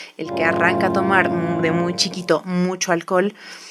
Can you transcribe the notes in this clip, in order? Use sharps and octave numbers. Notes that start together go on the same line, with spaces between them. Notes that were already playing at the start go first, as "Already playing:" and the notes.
F#2 A2 C#3 G3 F4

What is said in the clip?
El que arranca a tomar de muy chiquito mucho alcohol